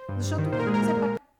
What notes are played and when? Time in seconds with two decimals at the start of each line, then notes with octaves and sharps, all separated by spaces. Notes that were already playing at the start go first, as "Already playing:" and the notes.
Already playing: C5
0.09 G2
0.23 G3
0.38 D#3
0.52 A#2 C5
0.59 A#4
0.67 G#3 G#4
0.74 A#4
0.81 A#2
0.97 G#3